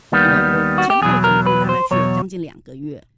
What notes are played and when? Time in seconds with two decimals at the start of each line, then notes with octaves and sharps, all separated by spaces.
0.12 D#2 D#3 G3 B3
0.78 F#4
0.90 G4
1.02 E2 B2 F#3 G#4
1.24 A#4
1.46 B4
1.69 C5
1.91 E2 B2 F#3 C#5